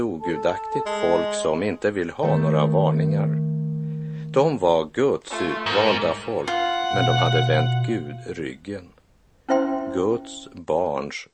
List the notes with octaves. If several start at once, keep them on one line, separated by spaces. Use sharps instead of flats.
A4 A5
G#3
D#3 A3
A3 F4
G#2 A#4
F4 F#5
B2
C#4 E4 C5 E5 G5 C6